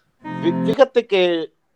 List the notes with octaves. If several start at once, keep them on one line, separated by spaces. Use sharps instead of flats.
C3 F3 A3 C4 D#4